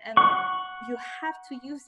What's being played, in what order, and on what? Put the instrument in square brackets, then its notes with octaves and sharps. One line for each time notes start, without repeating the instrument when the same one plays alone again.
[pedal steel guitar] F#5 C#6